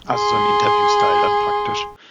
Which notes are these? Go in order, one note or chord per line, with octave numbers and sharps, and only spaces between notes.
G#4 C6